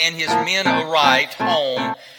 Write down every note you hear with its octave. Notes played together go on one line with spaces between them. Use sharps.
A2 F3 A#3
A#2 F3 C4
A#2 F3 C4
A#2 A3 C4
A#2 A3 C4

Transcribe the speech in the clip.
and his men arrived home